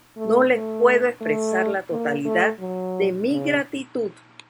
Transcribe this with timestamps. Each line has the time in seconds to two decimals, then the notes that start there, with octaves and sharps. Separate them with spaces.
0.17 A3
0.52 A3
1.21 A3
1.92 A#3
2.26 A3
2.60 F#3
3.30 C#3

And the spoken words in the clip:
no les puedo expresar la totalidad de mi gratitud